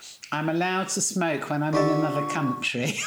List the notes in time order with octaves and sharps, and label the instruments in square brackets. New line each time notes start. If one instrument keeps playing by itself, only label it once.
[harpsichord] D3 G4 A4 [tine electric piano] D4 F4 D5 [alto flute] C#6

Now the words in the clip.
I'm allowed to smoke when I'm in another country.